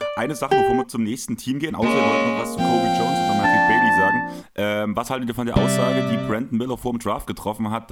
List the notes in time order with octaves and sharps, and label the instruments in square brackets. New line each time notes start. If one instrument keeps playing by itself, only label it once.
[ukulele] D5
G4
[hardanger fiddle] G#3 C#4 [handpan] A#3
[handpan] F3 C4 [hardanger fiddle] F5 G5
[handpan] D4 [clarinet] A5
[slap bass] C3 G3 [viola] D5 E5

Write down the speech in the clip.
Eine Sache, bevor wir zum nächsten Team gehen, außer ihr wollt noch was zu Kobe Jones oder Mary Bailey sagen. Ähm, was haltet ihr von der Aussage, die Brandon Miller vor dem Draft getroffen hat,